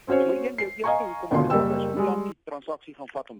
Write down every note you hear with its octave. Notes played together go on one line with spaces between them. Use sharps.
C4 C#4 F#4 C5 C#5
C7
D#5 F5 G#5 A#5 C#6
G#1 D2 B2 F4 C6
F#1 G3 A#3 G5 E6
G3 G#3